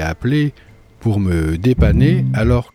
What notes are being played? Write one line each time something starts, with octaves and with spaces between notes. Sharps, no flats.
F1 C#2 D#3 F#3
C3 G3
D#1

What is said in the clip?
appelée pour me dépanner alors